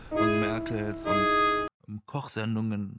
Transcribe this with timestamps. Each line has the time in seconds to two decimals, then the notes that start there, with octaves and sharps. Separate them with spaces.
0.11 D#4
0.15 E4 G#4
1.06 D#4 G#4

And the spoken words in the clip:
und Merkels und ähm, Kochsendungen.